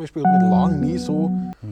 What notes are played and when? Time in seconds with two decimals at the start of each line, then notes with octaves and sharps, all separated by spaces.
0.25 F#3 F#5
0.53 E2
0.81 B3
1.09 F#3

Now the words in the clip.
Beispiel hat mich lang nie so,